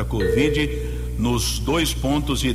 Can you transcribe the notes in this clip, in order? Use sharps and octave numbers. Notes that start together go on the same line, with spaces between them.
F#4 A4 A#4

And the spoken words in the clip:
a Covid nos dois pontos de